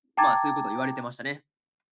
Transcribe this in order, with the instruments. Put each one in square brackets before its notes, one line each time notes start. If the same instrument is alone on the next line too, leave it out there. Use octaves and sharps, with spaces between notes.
[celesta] G5 A5 A#5 D6 G#6 A6